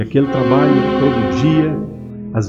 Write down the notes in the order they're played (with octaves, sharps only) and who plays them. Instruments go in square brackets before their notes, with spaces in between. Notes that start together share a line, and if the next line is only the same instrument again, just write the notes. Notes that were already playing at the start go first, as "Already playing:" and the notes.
[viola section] C4 F#4